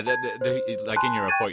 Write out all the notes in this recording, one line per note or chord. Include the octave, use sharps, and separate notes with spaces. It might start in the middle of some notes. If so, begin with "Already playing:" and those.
A5 G#6
C5
G#5 A5 B5 C6 F#6
G5 C#6 F#6 G#6 A6 D#7